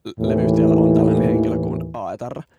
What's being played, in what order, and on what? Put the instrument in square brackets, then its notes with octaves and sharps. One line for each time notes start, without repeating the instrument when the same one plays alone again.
[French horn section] D#2 A2 E3